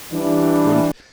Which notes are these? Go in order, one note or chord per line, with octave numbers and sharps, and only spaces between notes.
E3 G3 D4